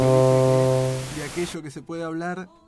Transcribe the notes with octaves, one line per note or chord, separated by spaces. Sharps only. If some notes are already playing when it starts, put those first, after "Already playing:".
Already playing: C3